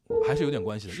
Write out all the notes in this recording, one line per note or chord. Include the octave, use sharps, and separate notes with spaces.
A#4
A4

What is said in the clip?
还是有点关系的，的。